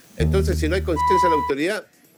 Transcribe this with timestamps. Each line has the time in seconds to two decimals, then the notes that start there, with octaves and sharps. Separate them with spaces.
0.20 D#2
0.97 B5